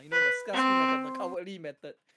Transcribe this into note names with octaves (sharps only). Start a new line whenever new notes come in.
B4
C4